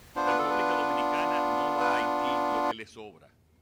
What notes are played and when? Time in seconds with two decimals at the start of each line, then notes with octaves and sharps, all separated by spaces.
0.16 B3 D4 F4 C5
0.27 B4
0.38 A4
0.50 B4
1.81 B4